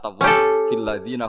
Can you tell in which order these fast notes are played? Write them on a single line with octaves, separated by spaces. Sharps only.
C#4 G4 A4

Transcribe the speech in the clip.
Allah fil ladina